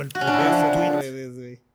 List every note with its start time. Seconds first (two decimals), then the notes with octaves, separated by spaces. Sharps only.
0.15 F#4
0.21 C#4
0.27 D4
0.34 E4
0.40 F3